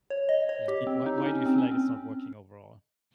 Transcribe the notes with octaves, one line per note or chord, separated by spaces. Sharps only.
C#5
D#5
C#5
G4
C4
D#4
D#4
C#4
C4
C#4
C4